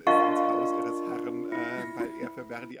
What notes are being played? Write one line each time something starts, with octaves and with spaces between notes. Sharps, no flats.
D4 F4 A#4 D#5 F5 C#6
E4